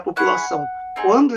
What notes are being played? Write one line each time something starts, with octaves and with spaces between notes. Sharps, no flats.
C#4 E4 G#4 F#5
C4 D#4 G#4